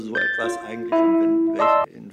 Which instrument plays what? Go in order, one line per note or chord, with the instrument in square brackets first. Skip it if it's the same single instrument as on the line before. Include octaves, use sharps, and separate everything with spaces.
[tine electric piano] G6 A6
F4
E4 E5
D5 D#5 A5 C6 E6